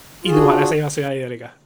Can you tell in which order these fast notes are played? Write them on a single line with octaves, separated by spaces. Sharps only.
F4 G#4 F#4 D4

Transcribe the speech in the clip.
y dibujar esa misma ciudad idélica.